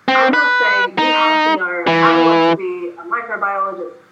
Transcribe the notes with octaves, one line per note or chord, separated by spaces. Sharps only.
C4
B4
D#4
E3